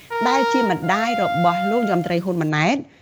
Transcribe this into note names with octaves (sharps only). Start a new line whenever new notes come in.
A#4
F5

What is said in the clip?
ដែលជាម្ដាយរបស់លោកយមត្រីហ៊ុនម៉ាណែត